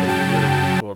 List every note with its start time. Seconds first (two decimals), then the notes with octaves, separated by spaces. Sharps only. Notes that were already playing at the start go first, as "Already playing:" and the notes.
Already playing: F#2 C#3 F#3 A5
0.09 G5